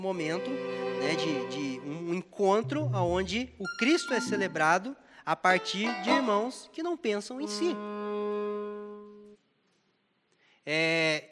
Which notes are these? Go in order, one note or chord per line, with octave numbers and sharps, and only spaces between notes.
C3 F#3 C4 G4 B4 C5
C3
B2
D#2
F6
B3 A5
C2
A4
E4 G4 F#5
G#3 C#4 D#4 E5 B5
G#3 G#4